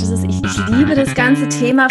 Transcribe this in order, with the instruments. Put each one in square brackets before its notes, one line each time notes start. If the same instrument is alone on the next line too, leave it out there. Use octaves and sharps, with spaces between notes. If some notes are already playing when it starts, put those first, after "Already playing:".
Already playing: [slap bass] F#2
F#2
F#2
F#2
A2
G2
A2
C3
D3